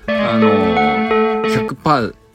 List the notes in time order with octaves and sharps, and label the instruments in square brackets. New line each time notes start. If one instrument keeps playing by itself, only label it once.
[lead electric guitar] A3 [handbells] D5
[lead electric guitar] G#3
A3
[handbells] A4
F#5
A4
[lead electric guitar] A3 [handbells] A4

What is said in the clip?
あのー、100%、